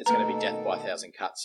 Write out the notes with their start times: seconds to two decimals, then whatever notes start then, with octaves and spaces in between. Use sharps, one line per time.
0.06 B2 D#3 A3 A#3 A4 B4 A#5